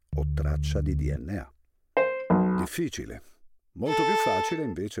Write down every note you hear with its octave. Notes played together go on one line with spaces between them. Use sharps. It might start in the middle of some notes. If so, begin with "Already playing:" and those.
D2
C5
B1
A4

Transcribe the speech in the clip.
o traccia di DNA. Difficile. Molto più facile invece